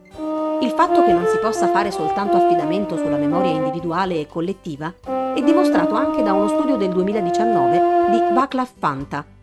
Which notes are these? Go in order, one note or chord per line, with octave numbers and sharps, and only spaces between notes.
D#4
F4
A4
F4
G4
F4
D#4
D4
C4
C4
D4
D#4
F4